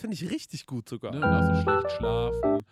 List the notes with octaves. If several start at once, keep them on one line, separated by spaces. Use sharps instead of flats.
F2 E3 G#3 B4 G5 F6
G4 B4 A5 E6 F#6
D5
A#1 A#4
D4 G4 E5